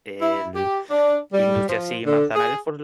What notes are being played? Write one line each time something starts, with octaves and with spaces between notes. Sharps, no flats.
E4
G4
D4
G3
F3
D3
G#4